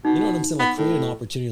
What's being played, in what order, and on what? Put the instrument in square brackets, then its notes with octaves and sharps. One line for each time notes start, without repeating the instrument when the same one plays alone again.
[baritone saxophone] B2 [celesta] D#4
[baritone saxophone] B3
A2